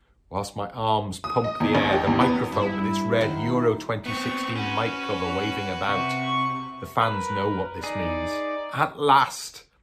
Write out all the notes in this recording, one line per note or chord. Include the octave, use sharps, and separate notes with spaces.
D#6
D#5
E2
A1
G4
E2
B3
G2 E4
D#3 F#4 C5
B3 C4 C#6
C#4 F#4 B4
C3 C#6
A#4 B4
D#4 G#4 D5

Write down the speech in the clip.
whilst my arms pump the air, the microphone with its red Euro 2016 mic cover waving about. The fans know what this means. At last,